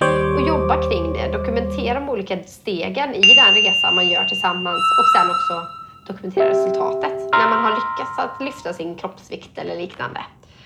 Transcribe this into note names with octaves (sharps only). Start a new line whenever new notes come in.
D#2 G3 C5 C#5 D6
F7
E6
G4 E5
A#5 C6 E6 F6